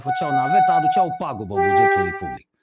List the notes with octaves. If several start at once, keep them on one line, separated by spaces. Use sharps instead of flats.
F#5
G4